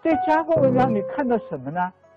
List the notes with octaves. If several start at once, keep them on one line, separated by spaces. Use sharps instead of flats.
F#5
C3 E3 G3 C5
B4
C5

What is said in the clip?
在甲骨文上，你看到什么呢？